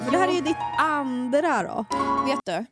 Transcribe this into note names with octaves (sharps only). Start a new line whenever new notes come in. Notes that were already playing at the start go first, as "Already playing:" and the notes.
Already playing: B2 A#3 D#4
C#6
G#5
A#5
A#5
A#2 G#3 C#4 B5
C#6
B5
C#6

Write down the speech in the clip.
För det här Ja. är ju ditt andra då. Vet du?